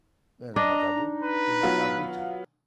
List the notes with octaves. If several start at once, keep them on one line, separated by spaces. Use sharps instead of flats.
D4 D#5 A#5
D#4
B4
F#3 B3 F4